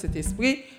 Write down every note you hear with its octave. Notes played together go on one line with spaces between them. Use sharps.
D#3
G3